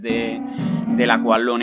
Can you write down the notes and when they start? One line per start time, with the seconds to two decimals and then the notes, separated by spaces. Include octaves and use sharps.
0.09 B3 C#4
0.58 E3 F#3 G#3 A#3
0.87 A#3 C#4